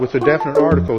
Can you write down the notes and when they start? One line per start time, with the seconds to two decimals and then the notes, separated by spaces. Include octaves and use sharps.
0.21 F4 F#5 C#6
0.40 A5
0.55 D4 G#4 A4 C#5
0.71 F2 F3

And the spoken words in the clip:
with a definite article.